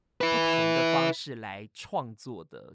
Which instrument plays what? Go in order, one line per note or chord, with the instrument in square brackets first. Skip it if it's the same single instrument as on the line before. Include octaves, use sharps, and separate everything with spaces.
[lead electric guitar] E4 B4